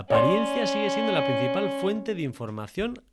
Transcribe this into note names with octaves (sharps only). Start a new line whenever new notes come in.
C#4 C#5 D5 C6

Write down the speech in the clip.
apariencia sigue siendo la principal fuente de información